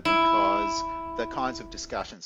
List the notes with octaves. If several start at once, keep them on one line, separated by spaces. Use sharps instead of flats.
E4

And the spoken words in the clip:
because the kinds of discussions